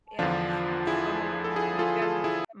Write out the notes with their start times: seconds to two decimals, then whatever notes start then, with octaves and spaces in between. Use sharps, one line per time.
0.19 E2 D3 F3 D4 F4
0.87 E4 G#4
1.44 A4
1.56 E4 G#4
1.79 F4 A4
2.02 F4 A4
2.24 E4 G#4